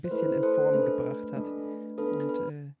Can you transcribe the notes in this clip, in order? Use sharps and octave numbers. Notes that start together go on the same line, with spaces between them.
C5
A3 E4 A4 B4
A4 C5
A3 D4 A4 B4
A3 D4 A4
B3 D4 A4 B4
B4